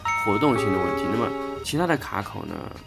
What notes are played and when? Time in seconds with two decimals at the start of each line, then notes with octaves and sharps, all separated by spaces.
0.05 A#5 E6 C#7
0.56 C#4 G4 G#4